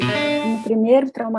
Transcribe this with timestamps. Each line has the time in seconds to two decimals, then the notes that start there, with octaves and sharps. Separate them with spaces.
0.02 B2
0.08 G#3
0.15 D4